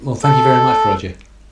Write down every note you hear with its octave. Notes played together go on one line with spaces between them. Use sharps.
A4